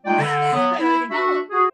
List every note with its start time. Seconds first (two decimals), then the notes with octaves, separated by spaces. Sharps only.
0.05 G#3 A3 D#4 F4 D5 G5
0.19 D3
0.53 F#3 B3
0.80 E4
1.10 D4 F#4 E5
1.50 F#4 G#4